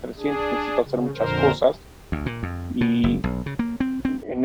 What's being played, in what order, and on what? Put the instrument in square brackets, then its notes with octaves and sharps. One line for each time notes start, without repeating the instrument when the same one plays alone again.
[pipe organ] D4 G#4
C#3
F2 A#2 D3 A#4 C5
[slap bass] D2
A#2
F2
B2
F#1
B1
C#3
A#3
C4
C4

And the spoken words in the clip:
300, necesito hacer muchas cosas. Y en